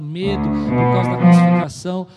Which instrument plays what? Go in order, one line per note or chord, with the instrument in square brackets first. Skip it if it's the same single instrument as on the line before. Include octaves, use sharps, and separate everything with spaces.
[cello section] D2
B2
F3